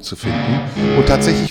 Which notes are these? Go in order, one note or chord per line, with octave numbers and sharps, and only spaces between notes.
A#2 C#3
C#2 D#3 G#3